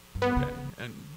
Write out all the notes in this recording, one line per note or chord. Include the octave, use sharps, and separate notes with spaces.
G2
B3
C#3